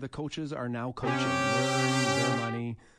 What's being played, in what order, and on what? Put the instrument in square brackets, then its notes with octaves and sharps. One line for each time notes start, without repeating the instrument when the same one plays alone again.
[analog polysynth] C3 C#4 [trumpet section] G4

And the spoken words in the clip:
the coaches are now coaching. They're earning their money.